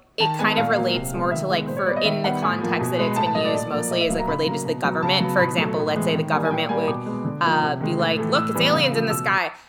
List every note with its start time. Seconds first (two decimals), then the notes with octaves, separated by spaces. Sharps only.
0.20 D#3 A5
0.39 G#3 B3 G#5
0.57 A#2 F5
0.75 F#3 A#3
0.94 C3
1.13 F3 G#3 B3
1.31 D#3 E5
1.50 G#3 B3
1.67 A#2 C5
1.77 C#5
1.86 G3 B3 D5
1.96 D#5
2.05 D#3 E5
2.24 G3 B3 F#5
2.42 A2 G#5
2.61 F3 A#3
2.80 B2
2.99 G#3 B3
3.16 A2 A5
3.26 A5
3.35 F#3 A3 D#5
3.45 D5
3.54 A#2
3.72 F3 A#3
3.91 A2 D#5
4.00 E5
4.10 F#3 A#3 F5
4.19 A#5
4.27 C#3 B5
4.46 F#3 A#3 A#5
4.65 B2
4.84 F#3 B3
5.03 C#3 A5
5.20 F#3 B3
5.39 B2 B5
5.58 F#3 A3
5.77 A2
5.94 E3 G#3 B3
6.14 D#3
6.32 G3 A#3 G#5
6.45 G#5
6.51 A#2 G5
6.69 G3 A#3 G#5
6.87 B2 D6
7.06 G#3 B3
7.24 D3
7.44 F3 A#3
7.62 C3
7.81 D#3 G#3
7.99 A2
8.18 E3 A3
8.36 A2 E6
8.55 E3 G3 B3
8.73 C#3
8.92 F3 A3
9.10 B2 E6